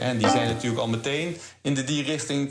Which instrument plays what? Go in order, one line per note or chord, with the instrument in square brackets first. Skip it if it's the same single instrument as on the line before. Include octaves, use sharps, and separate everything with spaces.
[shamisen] C4 D4 G5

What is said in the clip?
En die zijn natuurlijk al meteen in de